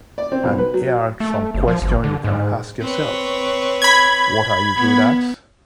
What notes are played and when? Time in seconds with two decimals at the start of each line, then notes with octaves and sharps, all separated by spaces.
0.18 D5
0.32 C4
0.43 B1
0.58 B4
0.74 F#3
1.20 A3
1.55 F#1
1.68 F3
1.82 G1
2.04 D3
2.24 G#2
2.82 C4 B4 C#5
3.82 B5 G#6
4.76 B3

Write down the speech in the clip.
And here are some questions you can ask yourself What are you good at?